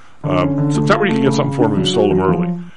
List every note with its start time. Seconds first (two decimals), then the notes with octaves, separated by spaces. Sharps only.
0.24 D3
0.40 C#4
0.58 D3
0.75 A3
0.92 F4
1.09 A3
1.26 C#3
1.43 C#3
1.60 D4
1.77 F#3
1.94 F#4
2.11 F#3
2.28 F3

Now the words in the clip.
Um, September you can get something for them if you sold them early.